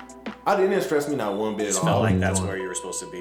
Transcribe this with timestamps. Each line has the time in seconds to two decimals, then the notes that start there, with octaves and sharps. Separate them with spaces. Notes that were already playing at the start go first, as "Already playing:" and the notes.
1.83 E3
1.92 G#2
2.01 A2
2.10 F#2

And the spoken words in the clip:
I didn't stress me not one bit Just at all. felt like that's where it. you were supposed to be.